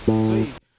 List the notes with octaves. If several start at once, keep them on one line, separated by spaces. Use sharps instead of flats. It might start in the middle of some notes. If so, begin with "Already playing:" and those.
A2